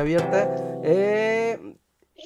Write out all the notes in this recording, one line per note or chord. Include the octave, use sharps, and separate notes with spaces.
C3 E3 F#3